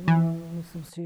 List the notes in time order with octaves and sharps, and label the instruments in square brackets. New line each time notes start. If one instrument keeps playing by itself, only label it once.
[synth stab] E3